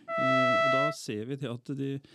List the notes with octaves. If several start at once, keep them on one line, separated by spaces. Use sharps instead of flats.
E5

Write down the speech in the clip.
Eh, og da ser vi til at de